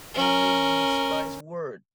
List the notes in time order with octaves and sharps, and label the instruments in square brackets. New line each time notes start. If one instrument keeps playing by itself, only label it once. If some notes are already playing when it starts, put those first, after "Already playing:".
[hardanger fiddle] C#4 A#4